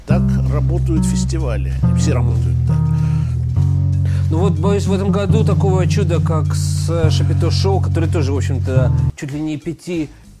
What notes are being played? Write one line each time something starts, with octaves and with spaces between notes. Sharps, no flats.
C2 C3 G3
F#3
E2 B2 F3
D#3
F#2 C#3
E3
F3
F#3
F3
F#2 D3 E3
F#2 C#3
E2 B2 D3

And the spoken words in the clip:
Так работают фестивали, они все угу. работают так. Ну вот, боюсь, в этом году такого чуда, как с Шапито Шоу, который тоже, в общем-то, чуть ли не пяти